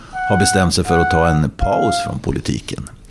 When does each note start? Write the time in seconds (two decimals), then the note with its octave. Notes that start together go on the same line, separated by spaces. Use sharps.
0.15 F#5
0.87 F#5
1.61 F5